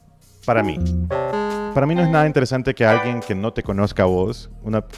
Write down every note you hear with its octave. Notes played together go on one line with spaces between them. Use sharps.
D#4 F#4 G#5
E2 F3
C3 C#5 D5 A5
G#3 A5
C4
B4 D5 F#5 G5 B5